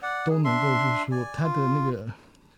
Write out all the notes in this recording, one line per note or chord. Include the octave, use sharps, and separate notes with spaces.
D5 F#5
G#4
D4 E5 C6
D5 G#5
F4